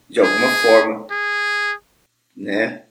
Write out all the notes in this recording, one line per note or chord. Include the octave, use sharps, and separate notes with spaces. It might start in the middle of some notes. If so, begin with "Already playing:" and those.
G#4
G#4